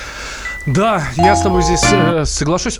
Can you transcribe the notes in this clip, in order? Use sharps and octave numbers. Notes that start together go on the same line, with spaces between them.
B6
F2 E4 F5 G#5
A1 A#4 C6
B2 G#3 D4 F4 D5